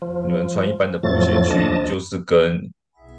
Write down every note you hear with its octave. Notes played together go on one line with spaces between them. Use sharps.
F3
F2 A2 F3 F#3 A3 A6
D#2 F3 D4 D#5 A5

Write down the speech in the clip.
你们穿一般的布鞋去，就是跟